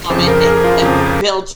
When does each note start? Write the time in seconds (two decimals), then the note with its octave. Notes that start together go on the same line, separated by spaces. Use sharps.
0.10 F2 C#3 F3 C5
0.27 A#4
0.42 A#4
0.46 G#4
0.64 F4
0.82 F2 C#3 F3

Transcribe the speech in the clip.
comment, and Phil